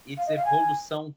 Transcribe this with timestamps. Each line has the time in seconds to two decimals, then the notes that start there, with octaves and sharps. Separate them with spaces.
0.18 F5
0.27 D#5
0.36 F5
0.45 G#5